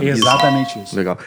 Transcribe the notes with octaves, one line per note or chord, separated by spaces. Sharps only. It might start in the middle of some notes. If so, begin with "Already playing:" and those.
C#6
B5
F5